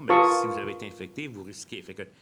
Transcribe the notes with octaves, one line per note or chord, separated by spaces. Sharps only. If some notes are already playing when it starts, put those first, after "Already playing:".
F4 A#4 B4 A5 C#6 D#6